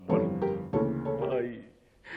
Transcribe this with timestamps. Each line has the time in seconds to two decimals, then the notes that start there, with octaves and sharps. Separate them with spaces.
0.09 G1 F2 E3 G3 A4 C#5
0.42 G4 A#4
0.73 D2 C#3 E3 A#3 A4 C#5
1.05 A4 C#5
1.21 G4 A#4
1.31 G4